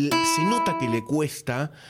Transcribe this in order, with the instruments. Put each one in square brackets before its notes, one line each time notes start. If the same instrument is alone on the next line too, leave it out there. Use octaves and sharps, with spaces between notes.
[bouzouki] E4